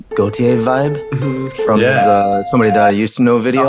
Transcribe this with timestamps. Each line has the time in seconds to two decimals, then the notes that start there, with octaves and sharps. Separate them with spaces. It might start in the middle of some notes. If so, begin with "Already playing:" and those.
0.11 A4
0.47 A4
0.85 A4
1.22 C5
1.58 A4
1.96 F5
2.33 F5
2.69 F5